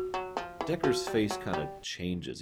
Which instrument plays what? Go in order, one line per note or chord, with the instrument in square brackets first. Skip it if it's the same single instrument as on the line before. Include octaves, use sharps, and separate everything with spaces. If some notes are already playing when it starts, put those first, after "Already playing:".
Already playing: [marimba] F#4
[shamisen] F#3
F3
E3
[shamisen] F3 [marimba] F#4
[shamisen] G3
F#3
G3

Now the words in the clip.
Decker's face kind of changes.